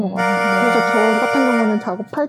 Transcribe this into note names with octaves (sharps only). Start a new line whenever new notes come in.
A#4 D5 F5 F#5